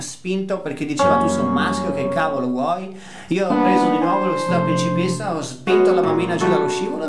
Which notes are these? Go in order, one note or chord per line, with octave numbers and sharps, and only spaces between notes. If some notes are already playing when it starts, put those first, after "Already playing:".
F#2 G3 A#3 C#4
G3 A#3 B3 D4
C5 G#5
C3 F3 A3
G#3 B3 C#4 F#4
A#2 G#3
G3 A3 F#4 A4